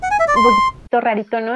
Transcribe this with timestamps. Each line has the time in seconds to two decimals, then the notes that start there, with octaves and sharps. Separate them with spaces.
0.03 F#5
0.11 G#5
0.19 E5
0.28 D5
0.36 C6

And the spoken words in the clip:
un poquito rarito, ¿no?